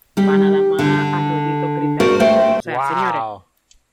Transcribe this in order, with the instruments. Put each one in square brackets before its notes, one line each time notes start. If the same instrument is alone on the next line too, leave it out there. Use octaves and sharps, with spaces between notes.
[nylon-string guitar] G3 G4
D3
F#4 A#4 C5 D5
A3 C5 G5